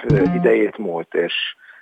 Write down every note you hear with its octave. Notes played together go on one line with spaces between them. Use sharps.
D3
A#3
C#4
F3